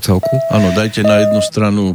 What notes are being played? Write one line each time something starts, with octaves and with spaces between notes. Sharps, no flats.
E5
D#5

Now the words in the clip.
celku. Áno, dajte na jednu stranu